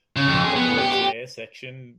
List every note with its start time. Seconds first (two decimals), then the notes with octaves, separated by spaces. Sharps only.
0.16 C#3
0.28 F2
0.44 G#4
0.56 B3
0.78 G4
0.92 G4